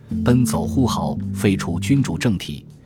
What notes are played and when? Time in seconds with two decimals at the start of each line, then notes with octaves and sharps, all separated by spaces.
0.11 F2 F3 A3
0.38 D3
0.62 F2 E3
0.75 F3
0.89 D3 G3
1.03 A3
1.16 G2 G3 B3
1.43 D3
1.69 G2
1.96 D3
2.10 D4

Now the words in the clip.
奔走呼号废除君主政体。